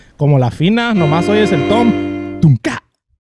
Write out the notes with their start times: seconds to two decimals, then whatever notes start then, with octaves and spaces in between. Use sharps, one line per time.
0.96 G2 F4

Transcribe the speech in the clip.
como la fina, nomás oyes el tom, tumca,